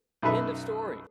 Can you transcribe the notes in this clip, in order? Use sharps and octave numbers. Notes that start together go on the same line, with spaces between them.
B1 F#2 D#4 A4 B4 E5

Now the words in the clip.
End of story.